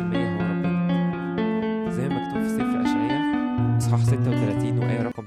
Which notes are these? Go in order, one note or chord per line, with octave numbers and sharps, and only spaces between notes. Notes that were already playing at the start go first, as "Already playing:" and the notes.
Already playing: F3
C#4
F3
F3
C#4
F3
A3
A3
F3
C#4
A3
B3
D4
D4
B3
A#2
A#2
B2
D4
B2
B3